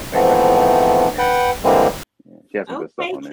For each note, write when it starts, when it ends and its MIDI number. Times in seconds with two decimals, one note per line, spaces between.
0.14 1.08 44
0.14 1.08 52
0.14 1.08 53
0.14 1.08 57
0.14 1.08 59
0.14 1.08 60
1.18 1.51 71
1.18 1.51 78
1.18 1.51 79
1.64 1.88 50
1.64 1.88 52
1.64 1.88 55
1.64 1.88 56
1.64 1.88 58
1.64 1.88 60